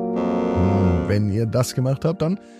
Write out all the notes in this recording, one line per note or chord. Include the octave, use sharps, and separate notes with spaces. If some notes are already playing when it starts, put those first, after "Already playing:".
Already playing: A#2 F#3 A#3
F2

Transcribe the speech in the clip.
Hm, wenn ihr das gemacht habt, dann